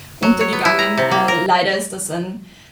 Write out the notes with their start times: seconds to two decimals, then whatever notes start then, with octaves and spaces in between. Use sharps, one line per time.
0.23 F#3
0.41 C#5
0.53 B3
0.65 E4
0.79 A#5
0.97 C3
1.11 A#3
1.28 A#4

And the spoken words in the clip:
untergegangen. Äh, leider ist das ein